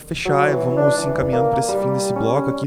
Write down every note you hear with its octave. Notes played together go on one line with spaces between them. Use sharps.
F#3
E3
D4
E3
A#3
G3
C#4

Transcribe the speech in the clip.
fechar, vamos se encaminhando para esse fim desse bloco aqui.